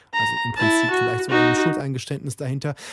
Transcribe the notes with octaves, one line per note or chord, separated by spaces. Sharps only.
A#5
E4 A5
F#4
D#4 F#4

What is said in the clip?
Also im Prinzip vielleicht sogar ein Schuldeingeständnis dahinter.